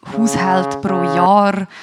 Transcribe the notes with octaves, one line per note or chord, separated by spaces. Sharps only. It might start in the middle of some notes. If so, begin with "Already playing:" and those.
C#3
C#3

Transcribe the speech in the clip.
Haushalte pro Jahr